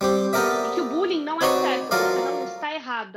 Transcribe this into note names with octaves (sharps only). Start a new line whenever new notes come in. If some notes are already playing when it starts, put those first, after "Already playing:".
G3 C4 G4
B3 G4 A4 A#4 D5 E5
C4 D#4 F#4 B4 C#5 D5
F#3 F4 A4 A#4 D5 F5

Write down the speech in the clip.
E que o bullying não é certo, você não está errado.